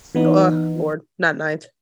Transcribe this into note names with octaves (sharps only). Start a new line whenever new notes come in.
E3 B3 D#4